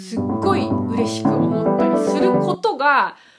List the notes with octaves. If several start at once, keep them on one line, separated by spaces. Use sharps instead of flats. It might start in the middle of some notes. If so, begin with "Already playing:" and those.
G2 B2
A2
G2
B2
A2
G2 B2
A2
A2 D3
B2 E3
E3 A3
G3 B3
B3 E4
A3 D4
G3 B3
G3 B3
D3 G3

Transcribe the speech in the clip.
すっごい嬉しく思ったりすることが